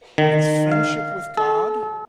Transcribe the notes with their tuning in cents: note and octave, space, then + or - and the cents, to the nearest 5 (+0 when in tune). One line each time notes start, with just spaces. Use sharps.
D#3 -30
F5 -15
A4 -35